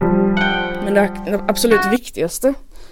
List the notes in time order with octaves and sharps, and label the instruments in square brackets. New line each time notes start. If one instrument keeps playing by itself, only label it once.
[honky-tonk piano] F3 G3
[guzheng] F#5 G5
F#4